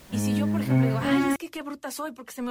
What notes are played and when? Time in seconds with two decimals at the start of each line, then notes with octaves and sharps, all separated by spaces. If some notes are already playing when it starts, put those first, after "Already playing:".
0.11 G#2
0.67 C3
1.03 C#4